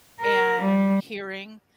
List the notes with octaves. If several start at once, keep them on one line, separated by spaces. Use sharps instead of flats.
A#4
G3